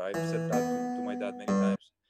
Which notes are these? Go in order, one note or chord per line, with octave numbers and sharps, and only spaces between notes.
E3
B3
G2